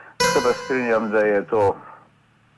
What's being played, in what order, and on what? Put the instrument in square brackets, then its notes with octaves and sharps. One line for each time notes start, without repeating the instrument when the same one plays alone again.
[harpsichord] B4 C5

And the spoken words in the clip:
Se pa strinjam, da je to